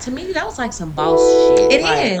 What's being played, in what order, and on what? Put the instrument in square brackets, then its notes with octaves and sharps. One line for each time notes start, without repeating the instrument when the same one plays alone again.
[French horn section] E4 F#4 A4 B4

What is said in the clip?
To me, that was like some boss shit. It like, is.